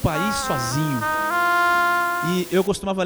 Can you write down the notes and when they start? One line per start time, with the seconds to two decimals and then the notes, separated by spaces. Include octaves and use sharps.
0.14 C#4
0.43 C4
0.72 D#4
1.01 D#4
1.31 F4